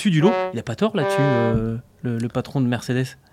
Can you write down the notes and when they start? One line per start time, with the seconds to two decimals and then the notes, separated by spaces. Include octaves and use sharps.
0.22 F#3
1.02 G3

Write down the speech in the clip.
lot. Il n'a pas tort là-dessus, le, patron de Mercedes.